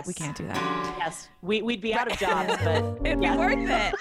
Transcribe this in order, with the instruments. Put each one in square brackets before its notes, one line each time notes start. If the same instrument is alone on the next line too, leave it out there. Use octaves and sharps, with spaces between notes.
[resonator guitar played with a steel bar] E2
D3 F3 G3 C#4 D4 F#4
[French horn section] F#3 G#3
[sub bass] G2 [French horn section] A#3 B4 D5
[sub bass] D#1 [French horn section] C3 A#3 C#4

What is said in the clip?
But we can't do that. Yes. We, we'd be out of jobs, but it'd yes. be worth